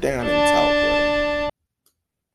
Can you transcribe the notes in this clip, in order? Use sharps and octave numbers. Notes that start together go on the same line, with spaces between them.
D4 A5